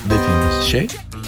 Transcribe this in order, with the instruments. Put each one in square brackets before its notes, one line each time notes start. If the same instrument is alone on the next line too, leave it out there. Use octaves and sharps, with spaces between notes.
[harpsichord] B3 G5 [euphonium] G4 [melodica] C5 [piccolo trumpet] D#5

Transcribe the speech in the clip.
dediğimiz şey.